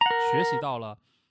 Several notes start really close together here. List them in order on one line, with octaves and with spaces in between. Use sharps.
A#5 F#5 A#4